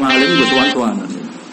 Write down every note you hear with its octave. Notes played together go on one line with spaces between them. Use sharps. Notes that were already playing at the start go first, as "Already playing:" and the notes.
C4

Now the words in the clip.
ngalim gue sowan sowanan